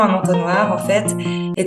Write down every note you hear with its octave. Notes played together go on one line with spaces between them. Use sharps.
F3
A#4
F3
C5
A#2 D#5
A#2
F3
F3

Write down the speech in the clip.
un entonnoir, en fait, et